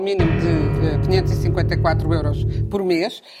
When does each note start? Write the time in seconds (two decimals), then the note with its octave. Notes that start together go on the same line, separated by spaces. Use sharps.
0.19 D1 G#1 C#3 F#3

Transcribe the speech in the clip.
mínimo de 554 eh, euros por mês